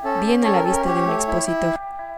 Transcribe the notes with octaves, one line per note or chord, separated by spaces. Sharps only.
C#4 A4
C#4
A4 C#5
A#4
C#4 A4
A#4
G4 C#5
A3
E4
E4